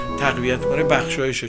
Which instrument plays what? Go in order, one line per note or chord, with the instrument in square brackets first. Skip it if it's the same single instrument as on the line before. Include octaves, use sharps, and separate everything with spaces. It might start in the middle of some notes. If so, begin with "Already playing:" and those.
Already playing: [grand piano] B2 [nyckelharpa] C#5
[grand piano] G#3 B3 E4
E2
C3 E3 G#3
[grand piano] G3 [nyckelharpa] B4
[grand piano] C4 D#4 G4
E3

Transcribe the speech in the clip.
تقویت کنه بخشایشه.